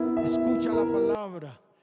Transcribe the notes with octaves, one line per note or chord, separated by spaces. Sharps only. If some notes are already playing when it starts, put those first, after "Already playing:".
Already playing: B3 E4 A#4
E5
E4
A#4